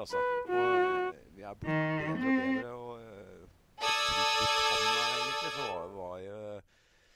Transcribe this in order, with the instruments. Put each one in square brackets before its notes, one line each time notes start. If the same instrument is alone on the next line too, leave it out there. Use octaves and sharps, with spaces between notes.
[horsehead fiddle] B4
F#4
[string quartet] D#3
C4
[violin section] A4 D5 D#6 E6 G#6